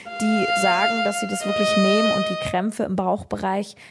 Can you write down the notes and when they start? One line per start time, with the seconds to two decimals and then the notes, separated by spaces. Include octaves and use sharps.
0.11 F5
1.46 D#5